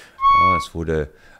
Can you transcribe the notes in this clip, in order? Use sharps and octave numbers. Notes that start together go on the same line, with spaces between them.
C#6